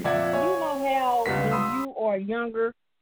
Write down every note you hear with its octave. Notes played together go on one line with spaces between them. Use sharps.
F2 A#2 D5 E5 F#5 G#6
C#5 G#5
G1 C#2 G3 B3 B6
B5 C6 D#6 E6